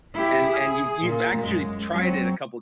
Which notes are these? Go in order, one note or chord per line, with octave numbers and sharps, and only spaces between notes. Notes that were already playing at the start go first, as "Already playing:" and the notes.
E4 G4
G#4
A#2
F#2 G#3
F#3 C4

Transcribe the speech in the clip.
And and you've you've actually tried it a couple